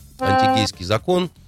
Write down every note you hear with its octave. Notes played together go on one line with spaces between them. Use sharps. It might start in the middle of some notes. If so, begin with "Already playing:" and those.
C4